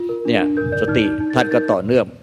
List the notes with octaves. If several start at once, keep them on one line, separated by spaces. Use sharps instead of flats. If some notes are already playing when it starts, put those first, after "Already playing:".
Already playing: F4
A#4
D4
D4
A#4 G6
D5 G6
D#4 F6
D#4
D#4
A6
A#4 G6
D#4 A6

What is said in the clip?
เนี่ยสติท่านก็ต่อเนื่อง